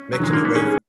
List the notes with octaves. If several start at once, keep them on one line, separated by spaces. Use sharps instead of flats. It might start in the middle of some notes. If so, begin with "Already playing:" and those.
Already playing: C#4
F#3
D#3 G#3
A#3
B3
C#4 G#4